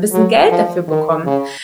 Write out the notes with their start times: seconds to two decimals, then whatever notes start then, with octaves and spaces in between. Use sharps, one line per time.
0.12 F#3
0.50 F3
0.88 D#3
1.25 C#3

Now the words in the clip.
bisschen Geld dafür bekommen,